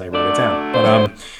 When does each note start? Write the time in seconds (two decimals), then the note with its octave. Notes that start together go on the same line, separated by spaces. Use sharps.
0.12 D3 F#3 A3 D4 D5
0.73 C5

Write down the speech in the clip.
I wrote it down. But um,